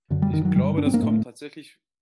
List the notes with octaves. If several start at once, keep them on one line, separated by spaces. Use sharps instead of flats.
F#2 D3
G3
D#3
F#3
G2 D3 G3
D4
C4
A#3
A2 A3